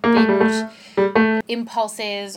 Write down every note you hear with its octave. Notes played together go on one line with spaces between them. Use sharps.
A#3
A3
G3
A3
G3
A3